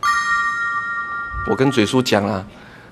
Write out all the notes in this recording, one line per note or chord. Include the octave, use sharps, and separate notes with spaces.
D6 F6 A#6